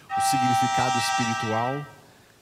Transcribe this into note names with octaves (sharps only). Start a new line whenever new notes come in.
G4 E5 G5 A#5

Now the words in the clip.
o significado espiritual